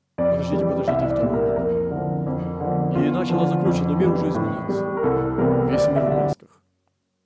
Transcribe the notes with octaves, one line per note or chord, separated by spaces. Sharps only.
F2 D5
E3 G3
C2 E5
D5
A#2 G3
A#4
F2 A#4
D3
F3
F2
D3 F3
E2 F4
D3 F3
F2
E3 G3
A2
G3
A#4
C2 A4
C3 E3 G3 A#4
D2 D5
E5
D3 G3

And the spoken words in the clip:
Подождите, подождите вторую волну. И начало закручиваться, но мир уже изменился. Весь мир в масках.